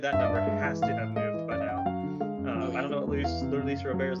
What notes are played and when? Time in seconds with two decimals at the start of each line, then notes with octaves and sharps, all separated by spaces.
0.12 G2 E5
0.20 D#5
0.24 D5
0.29 G2
0.35 E5
0.47 G#3
0.64 E3
0.82 A2 F5
0.99 A2
1.16 G#3 D#5
1.34 E3
1.51 F#2 D5
1.60 D#5
1.68 F#2 F#5
1.77 G5
1.86 F#3 F5
2.03 D3
2.20 G#3 F5
2.38 F#2
2.55 F3
2.73 C#3
2.90 G#3
3.07 E2
3.24 E3 F5
3.41 C3
3.59 F#2
3.76 F#2
3.93 F#3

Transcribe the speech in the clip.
that number has to have moved by now. Um, Oh, yeah. I don't know what Luis, Luis Robert is